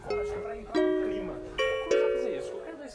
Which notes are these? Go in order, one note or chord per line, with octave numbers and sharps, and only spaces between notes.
G#4
D#4 F#4 D#5
A4 C5 C#6 A#6 D7 F#7
F#4 A4 B4 C#5